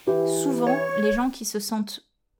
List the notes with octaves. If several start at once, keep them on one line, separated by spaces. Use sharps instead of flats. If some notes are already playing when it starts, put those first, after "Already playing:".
E3 G4
C#5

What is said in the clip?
Souvent, les gens qui se sentent